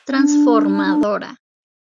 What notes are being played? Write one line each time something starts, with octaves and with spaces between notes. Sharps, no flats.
D4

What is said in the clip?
transformadora